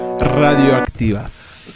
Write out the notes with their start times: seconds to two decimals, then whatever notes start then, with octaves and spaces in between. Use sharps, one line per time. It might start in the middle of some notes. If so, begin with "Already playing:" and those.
Already playing: B2 F#3
0.20 B3 D4